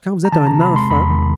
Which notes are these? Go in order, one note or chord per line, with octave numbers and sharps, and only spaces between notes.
A#5
D#3 A5
C3 A#5
B5
G#3
C6
E2 B5
D#3